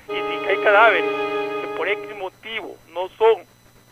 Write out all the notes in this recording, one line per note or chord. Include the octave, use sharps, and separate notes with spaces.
D3 D#4 G#4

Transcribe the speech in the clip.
Y si hay cadáveres que por X motivo no son